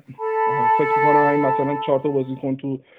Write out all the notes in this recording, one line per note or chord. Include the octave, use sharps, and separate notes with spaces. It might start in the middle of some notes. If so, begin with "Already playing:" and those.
A4 A5 B5